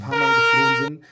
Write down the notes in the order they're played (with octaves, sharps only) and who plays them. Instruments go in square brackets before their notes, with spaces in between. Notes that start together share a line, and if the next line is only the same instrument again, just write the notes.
[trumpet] A#4